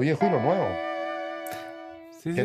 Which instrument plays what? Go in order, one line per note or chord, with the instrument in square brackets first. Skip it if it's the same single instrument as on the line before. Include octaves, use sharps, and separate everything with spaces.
[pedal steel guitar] E4 [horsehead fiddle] D5 [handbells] F5 A5 [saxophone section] F#5